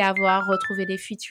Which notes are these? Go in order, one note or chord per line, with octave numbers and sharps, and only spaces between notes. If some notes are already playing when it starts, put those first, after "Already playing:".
C7
G6
F6
E6
A6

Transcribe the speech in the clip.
avoir retrouvé des fuites